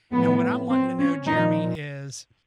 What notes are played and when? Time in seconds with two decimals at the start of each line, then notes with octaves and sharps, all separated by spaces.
0.11 A2 F3 B3
0.70 C4
0.98 C#4
1.27 A#2 F3 D#4